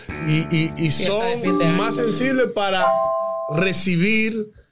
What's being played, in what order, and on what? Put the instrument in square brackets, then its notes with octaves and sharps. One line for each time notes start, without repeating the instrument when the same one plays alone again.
[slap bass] D2
[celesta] D4 G4 D6
E5 G5 C6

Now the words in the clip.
y, y- son año más sensibles para recibir